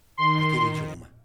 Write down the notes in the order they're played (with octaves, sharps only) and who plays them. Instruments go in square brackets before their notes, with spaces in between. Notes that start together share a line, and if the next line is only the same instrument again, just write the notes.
[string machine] D#3 [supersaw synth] C6